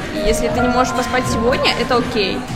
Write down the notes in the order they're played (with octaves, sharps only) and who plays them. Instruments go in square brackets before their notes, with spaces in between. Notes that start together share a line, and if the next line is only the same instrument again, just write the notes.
[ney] A#3 [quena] D#5
[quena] E5 [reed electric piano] F#5 F6
[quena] C6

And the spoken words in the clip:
И если ты не можешь поспать сегодня, это окей.